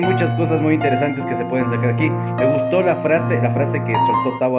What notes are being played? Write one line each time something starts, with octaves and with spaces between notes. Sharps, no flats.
A#2 F#5
F3
C3 F5
F3
A#2
F3
C3 D#5
F3
A#2
F3
C3 A#5
C6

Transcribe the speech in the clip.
muchas cosas muy interesantes que se pueden sacar aquí. Me gustó la frase, la frase que soltó Tavo